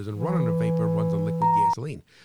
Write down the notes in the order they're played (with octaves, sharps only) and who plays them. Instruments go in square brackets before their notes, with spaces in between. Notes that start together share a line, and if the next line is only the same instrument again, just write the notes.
[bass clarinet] E3
[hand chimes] A#5